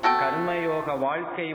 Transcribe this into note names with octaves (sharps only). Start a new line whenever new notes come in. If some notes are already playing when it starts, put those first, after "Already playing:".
A3 F#4 A4 G5